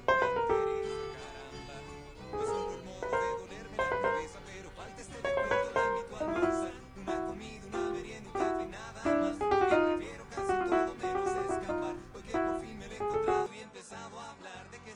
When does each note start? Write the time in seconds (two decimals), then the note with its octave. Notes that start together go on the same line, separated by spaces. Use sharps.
0.08 C5
0.22 B4
0.36 A#4
0.49 G4 A4
2.33 G#4
2.40 A4
2.47 G#4 A#4
3.03 B4
3.13 A#4 C5
3.79 C5
3.92 B4
4.04 A#4 C5
5.25 C#5
5.37 C5
5.51 B4 C#5
5.76 A#4 C5
6.20 D#4
6.28 E4
6.36 F4
6.42 E4 F#4
7.08 E4 F#4
7.74 F4 G4
8.35 G4
8.40 E4 F#4
9.05 D4 E4
9.41 G#4
9.51 G4
9.61 F#4
9.71 D#4 F4
10.37 G4
10.49 F#4
10.61 F4
10.72 E4 F#4
11.03 F#4
11.15 G4
11.26 F#4
11.38 G4
11.49 E4 F#4
11.69 D#4 F4
12.34 E4 F#4
13.00 G#4
13.14 A4
13.28 F#4 G#4